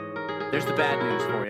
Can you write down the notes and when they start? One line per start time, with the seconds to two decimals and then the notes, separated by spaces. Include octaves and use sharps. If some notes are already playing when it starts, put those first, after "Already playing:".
Already playing: G#2 E3 C#5 D#5
0.16 A#4
0.29 G#4
0.40 G#4
0.53 B2 F#3 G#4
0.66 G#4
0.79 A#4
0.91 F#4
1.00 E4
1.10 F#4
1.19 G#4
1.29 B2 A#4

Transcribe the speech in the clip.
There's the bad news for you.